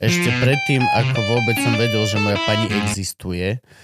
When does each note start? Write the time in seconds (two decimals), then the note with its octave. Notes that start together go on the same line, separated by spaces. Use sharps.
0.07 F3
0.27 B2
0.53 G5
0.81 G#5
0.99 C3
1.16 D5
1.37 G5
1.57 C#4
1.73 D5
2.16 A4
2.36 E4
2.70 G#2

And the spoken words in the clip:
Ešte predtým, ako vôbec som vedel, že moja pani existuje